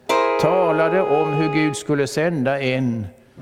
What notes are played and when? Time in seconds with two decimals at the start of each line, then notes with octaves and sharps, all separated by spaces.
0.09 E4 G#4 A#4 C5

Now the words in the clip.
talade om hur Gud skulle sända en